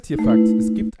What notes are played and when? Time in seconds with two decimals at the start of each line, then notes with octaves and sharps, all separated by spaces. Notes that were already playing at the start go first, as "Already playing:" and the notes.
0.13 D#4
0.19 A3
0.24 B4
0.30 E4